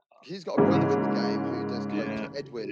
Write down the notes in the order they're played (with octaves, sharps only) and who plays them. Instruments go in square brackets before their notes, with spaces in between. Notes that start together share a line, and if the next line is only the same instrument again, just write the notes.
[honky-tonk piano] G#2 C#3 E3 A#3 C#4 F#4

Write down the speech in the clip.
he's got a brother in the game who does coach yeah, Edwin.